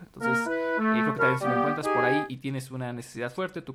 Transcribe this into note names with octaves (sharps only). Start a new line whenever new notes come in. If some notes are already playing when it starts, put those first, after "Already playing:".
A#3 A#4
E4 B4
A3
F#2 A#4 A5 B5 C#6 F6
G3 A#3 B3 G4
D#4 G4 G#4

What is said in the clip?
Entonces, eh, creo que también si lo encuentras por ahí y tienes una necesidad fuerte, tu